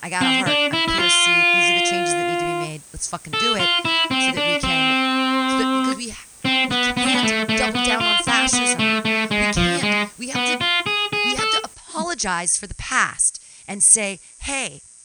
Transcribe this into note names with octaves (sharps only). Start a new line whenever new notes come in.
C4
D4
E4
E4
F4
A4
F4
E4
C4
D4
C4
C4
B3
B3
C4
B3
A3
A3
B3
F4
C4
B3
A3
A3
G#3
F3
G#3
B3
F4
G#4
G#4
A4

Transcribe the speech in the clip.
I got a heart. I'm POC. These are the changes that need to be made. Let's fucking do it," so that we can, so that, because we we can't double down on fascism. We can't. We have to We have to apologize for the past and say, "Hey,